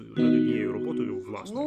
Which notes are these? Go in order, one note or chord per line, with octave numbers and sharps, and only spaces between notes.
D#3 B3 D#4 F#4